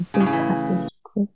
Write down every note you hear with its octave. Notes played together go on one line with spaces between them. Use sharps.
C#3
A2
C#3
E3